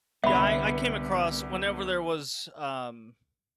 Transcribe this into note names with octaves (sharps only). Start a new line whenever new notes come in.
C2 D3 B3 E5 B5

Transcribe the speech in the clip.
Yeah, I, I came across whenever there was um